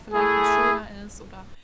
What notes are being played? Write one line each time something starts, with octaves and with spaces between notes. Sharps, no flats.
A3 E4 G#4